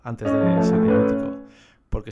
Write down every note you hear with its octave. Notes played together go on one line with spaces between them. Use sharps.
C#4 D#5
F3
A3
A2
C#4 B4